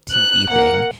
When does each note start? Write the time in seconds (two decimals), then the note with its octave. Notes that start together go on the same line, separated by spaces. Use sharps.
0.11 F#6
0.49 A#3 F#5